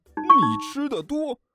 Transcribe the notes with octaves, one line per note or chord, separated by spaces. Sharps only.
D#4
C#6
D#4